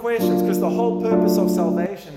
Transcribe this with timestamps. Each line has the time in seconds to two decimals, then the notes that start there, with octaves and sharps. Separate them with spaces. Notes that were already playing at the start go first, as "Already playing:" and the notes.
0.19 F#3 A#3 D4 F4
1.11 F#3 A3 D4 F4